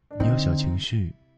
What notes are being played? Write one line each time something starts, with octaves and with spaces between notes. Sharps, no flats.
D4
D3 C4 D#4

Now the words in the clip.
你有小情绪，